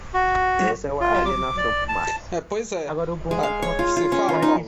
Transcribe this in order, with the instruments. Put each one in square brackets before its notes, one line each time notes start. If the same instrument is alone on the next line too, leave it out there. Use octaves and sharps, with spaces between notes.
[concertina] F#4
F4
D6
D5
A5
[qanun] G#3
F5
C#5
F4
F4
C#4
F4
D#4